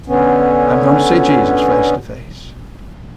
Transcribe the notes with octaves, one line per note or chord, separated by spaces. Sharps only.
D3 B3 C#4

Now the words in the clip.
I'm going to see Jesus face to face.